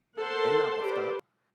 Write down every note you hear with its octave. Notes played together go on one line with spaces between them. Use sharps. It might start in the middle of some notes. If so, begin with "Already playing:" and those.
A4 A#4 C5 F#5 A5 C6
G4 B4 C5 D5